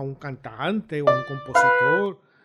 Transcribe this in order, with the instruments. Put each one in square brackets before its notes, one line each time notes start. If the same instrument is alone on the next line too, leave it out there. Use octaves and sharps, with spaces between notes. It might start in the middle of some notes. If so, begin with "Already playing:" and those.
[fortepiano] D5
[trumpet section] B4 [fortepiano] F5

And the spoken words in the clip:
un cantante o a un compositor